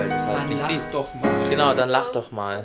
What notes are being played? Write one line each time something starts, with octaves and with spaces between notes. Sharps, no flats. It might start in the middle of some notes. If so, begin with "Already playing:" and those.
Already playing: D#3 G#3 B3
F#5
G#2 F3 G#3 C#4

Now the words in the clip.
weil du es halt Dann nicht lach siehst. doch mal. Genau, dann lach Ja, doch mal.